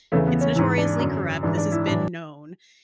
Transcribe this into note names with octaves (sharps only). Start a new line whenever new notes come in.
E2 C#3 E3 A3
B3
C#4
G#2 E3 E4
D4
F#2 D3 C#4
G#2 E3 D4
D4
E4
A2 E3 D4